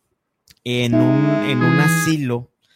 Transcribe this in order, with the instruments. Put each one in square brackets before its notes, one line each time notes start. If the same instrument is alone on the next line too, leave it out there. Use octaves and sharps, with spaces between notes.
[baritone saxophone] G#3 [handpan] D#4 [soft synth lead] E5
[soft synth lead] E3 [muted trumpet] G#4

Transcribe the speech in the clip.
en un, en un asilo